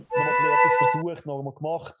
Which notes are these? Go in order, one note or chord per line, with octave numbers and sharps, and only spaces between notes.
B4 A5